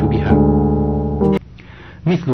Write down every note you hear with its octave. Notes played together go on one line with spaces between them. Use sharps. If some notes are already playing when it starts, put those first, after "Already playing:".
Already playing: D2 D3 G#3
D2 D3 G#3
D#3 G3